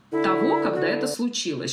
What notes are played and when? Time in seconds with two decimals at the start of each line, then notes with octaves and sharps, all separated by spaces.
0.12 D3 E4
0.75 F#4
0.89 E4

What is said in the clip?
того, когда это случилось.